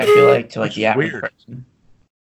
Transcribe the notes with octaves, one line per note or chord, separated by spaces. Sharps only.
A#4
G#4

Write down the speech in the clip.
I feel like to like the average weird. person.